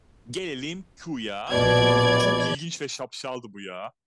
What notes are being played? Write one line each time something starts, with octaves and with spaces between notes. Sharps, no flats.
A#1 B2 D5 G#6